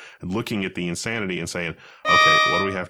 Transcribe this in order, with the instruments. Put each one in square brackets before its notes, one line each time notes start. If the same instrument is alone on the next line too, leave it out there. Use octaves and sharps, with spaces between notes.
[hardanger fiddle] D#5 D6